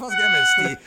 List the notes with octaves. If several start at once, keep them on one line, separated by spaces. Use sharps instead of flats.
F#5